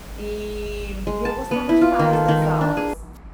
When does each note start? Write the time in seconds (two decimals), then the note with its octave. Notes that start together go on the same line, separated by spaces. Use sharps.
1.07 G#3
1.25 A5
1.51 B3
1.69 E4
1.81 F4
1.99 D#3
2.13 A4
2.28 D#3
2.42 A#4
2.61 D4
2.77 G#4